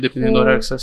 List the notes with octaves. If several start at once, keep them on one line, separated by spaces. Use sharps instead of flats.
A3